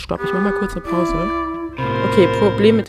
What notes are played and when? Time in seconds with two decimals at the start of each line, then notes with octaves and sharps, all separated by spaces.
0.18 B3 G4
0.86 E4 D5
1.78 A2 C3 F4 A#4 C5 B5